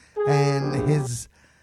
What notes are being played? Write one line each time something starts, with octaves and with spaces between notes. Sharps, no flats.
G#4
A#1 G4